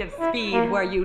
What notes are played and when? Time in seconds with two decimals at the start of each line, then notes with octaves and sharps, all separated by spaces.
0.20 E4
0.53 A#3